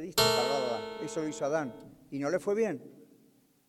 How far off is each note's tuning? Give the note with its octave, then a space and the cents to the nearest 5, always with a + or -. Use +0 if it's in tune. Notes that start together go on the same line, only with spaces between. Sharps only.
A3 -20 A#4 -25 D6 -40